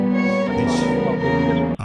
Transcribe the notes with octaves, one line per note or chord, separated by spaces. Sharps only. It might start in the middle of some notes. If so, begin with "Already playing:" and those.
Already playing: A#2 G3 B3
C#5
D2 C#3 E3 G3 B3 A#4
E2 C#3 F#3 A#3 A#4